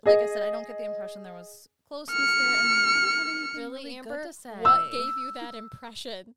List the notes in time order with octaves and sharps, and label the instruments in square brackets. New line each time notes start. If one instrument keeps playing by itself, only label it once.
[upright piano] G#4 D#5
[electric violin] F6 C#7
[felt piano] E6